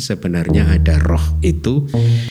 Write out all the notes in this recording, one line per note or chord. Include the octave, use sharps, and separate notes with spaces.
D#2
A#2